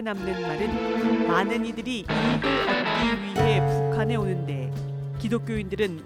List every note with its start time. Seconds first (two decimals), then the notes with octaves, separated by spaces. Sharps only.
0.11 F4 A#4 F5 G#5 A5
0.54 A3 A#3 E4 A4 B4
2.10 D#3 A3 C#4
2.44 G4 A4
2.68 F#3 B3 D5 E5 F#5
2.86 E3 G#3 E4 A4
3.02 A#3
3.36 C#3 A4 F#5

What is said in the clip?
남는 말은 많은 이들이 이익을 얻기 위해 북한에 오는데 기독교인들은